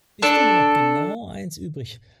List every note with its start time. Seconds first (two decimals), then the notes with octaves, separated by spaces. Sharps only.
0.22 D4 A4